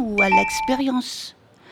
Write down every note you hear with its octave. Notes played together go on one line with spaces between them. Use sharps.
D7
A5